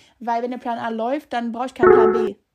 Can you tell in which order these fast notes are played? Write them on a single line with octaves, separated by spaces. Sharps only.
F#4 A4 G#4